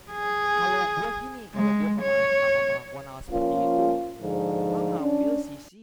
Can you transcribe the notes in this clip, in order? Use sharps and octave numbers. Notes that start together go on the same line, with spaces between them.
G#4
G#3
C#5
F3 A#3 C#4 F4
G#2 D3 F3
C#4 D4